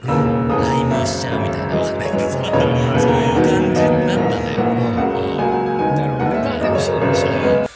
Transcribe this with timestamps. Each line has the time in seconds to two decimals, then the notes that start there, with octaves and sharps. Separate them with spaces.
0.08 E1 D#2 C#3 E3 A#3 E6
0.49 E1 D#2 C#3 E3 A#3 D#6
0.63 A#5
0.91 G#1 F#2 C#3 E5
1.32 G#1 F#2 C#3
1.72 F#2 E3 G#3 D#5
2.05 C#5
2.12 F#2 E3 G#3 B4
2.48 D#5
2.53 E1 D#2 C#3 E3 B3 C#5
2.94 E1 D#2 C#3 E3 B3 B4
3.08 A#4
3.22 A#4
3.35 D#2 D#3 F#3 B3
3.75 D#2 D#3 F#3 B3 D#5
4.16 A#1 G#2 E3 A#3
4.57 A#1 G#2 E3 A#3 F#5
4.97 C#2 C#3 F#3 A#3 F#5
5.39 C#2 C#3 F#3 A#3 G#5
5.48 F#5
5.52 G#5
5.66 G#5
5.79 D#2 D#3 G#3 B3 G#5
6.20 D#2 D#3 G#3 B3 F#5
6.34 E5
6.48 E5
6.61 G#1 F#2 C#3 D#5
6.75 C#5
6.88 A#4
7.02 G#1 F#2 C#3 B4
7.13 B4
7.22 C#5
7.42 C#3 G#3 B3 B4